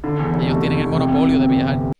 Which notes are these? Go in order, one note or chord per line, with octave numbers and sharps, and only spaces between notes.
D3
E2
F1
A3
D3
E2
C3
F2
G1
G1
C3